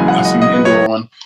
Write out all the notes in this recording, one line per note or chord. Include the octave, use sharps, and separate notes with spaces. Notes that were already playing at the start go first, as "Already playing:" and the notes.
Already playing: F#1 F#2 C#3 E3 G#3 G#5
F#5
D#5
D#5
B4
C#5